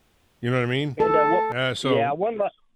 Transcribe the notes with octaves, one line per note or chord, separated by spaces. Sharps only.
A4 A5